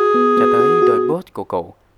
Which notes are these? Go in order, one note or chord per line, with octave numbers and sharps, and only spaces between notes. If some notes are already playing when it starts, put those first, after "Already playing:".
Already playing: F#4 G#4
B3
B3
F#4
F#4